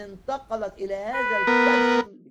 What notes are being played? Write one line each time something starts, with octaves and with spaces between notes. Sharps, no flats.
B4
B3 A#4